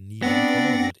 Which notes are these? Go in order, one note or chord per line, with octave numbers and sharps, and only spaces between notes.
B3 C4 D4 D5 F#5 A#6